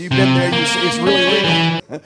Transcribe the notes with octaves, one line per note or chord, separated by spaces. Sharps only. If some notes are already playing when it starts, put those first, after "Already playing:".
C3
A#3
C#4
G3
E3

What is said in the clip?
You've been there. You see, it's really real.